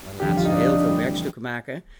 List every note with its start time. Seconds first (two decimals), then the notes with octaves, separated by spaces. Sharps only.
0.20 F2 D3 G3 G4
0.37 F4
0.45 D#4
0.54 D4
0.88 A2 E3 G3